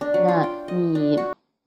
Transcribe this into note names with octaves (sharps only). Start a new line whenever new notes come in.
D4
F#3
F4
G5
D#5
D4
F#4